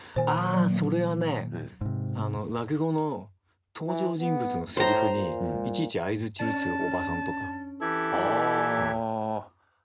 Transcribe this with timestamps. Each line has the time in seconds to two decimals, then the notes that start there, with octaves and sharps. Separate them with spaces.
0.16 A#2 D#3 C5 G#5
0.54 F#3
1.81 G#2 C3
3.87 E3
4.20 B3
4.77 A2 C5 A#5
5.16 A#2
6.40 C#4 D4 A5
7.81 E3 E4 G4 A4 G#6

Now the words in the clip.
ああそれはね、うんあの落語の登場人物のセリフにうん。いちいち相槌打つおばさんとか、ああ